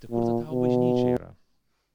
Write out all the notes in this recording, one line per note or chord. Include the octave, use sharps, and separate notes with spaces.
A#2
B2